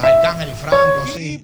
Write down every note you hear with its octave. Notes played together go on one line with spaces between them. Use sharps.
E5
C#5